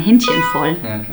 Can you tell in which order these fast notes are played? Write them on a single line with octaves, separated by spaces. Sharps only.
D#6 B4 B5